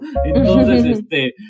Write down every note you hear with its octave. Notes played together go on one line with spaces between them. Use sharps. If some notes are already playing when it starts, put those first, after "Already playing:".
C#2 C#5 F5
C#5
B2 F#3
D#5
F2 D#5